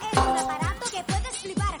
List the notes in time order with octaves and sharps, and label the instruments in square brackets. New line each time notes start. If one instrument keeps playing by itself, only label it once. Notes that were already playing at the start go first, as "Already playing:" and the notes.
[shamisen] C4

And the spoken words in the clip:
Es un aparato que puedes flipar.